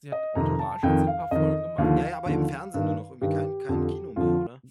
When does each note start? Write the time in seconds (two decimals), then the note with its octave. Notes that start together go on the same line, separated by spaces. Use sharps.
0.12 D#5
0.35 F2 C3 D#3 A#5
0.59 A5
0.83 F2 D#3 G5
1.07 F5
1.31 F2 D#3 D#5
1.78 D#2 D3 F3 F5
2.26 D#2 D3 F3
2.74 G2 D#3
3.21 G2 D#3 G4
3.69 F2 D3 F3
4.16 F2 D3 F3 F4